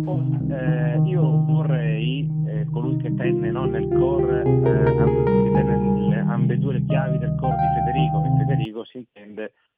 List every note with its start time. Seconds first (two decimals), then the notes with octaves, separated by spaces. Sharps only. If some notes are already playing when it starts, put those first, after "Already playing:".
Already playing: C2 D#3 D#4
0.13 C3
0.40 C2
0.67 D#3
0.94 D#3
1.22 D#3
1.49 D#3
1.76 C2
2.03 C2
2.30 D#3
2.57 C2
2.83 C3 D#4
3.11 G3
3.24 F4
3.38 D2
3.65 D2 G4
3.92 D2 F4
4.19 D2 G4
4.46 C3 G#4
4.66 A#4
4.73 D2
4.87 A#4
5.00 D2
5.07 G#4
5.27 G3 A#4
5.54 D2 G#5
5.81 G3
6.08 D#3
6.35 C3
6.62 D2
6.90 D#3 D#5
7.16 D2
7.44 D2 G5
7.51 F5
7.59 G5
7.71 D2
7.98 D#3
8.25 C3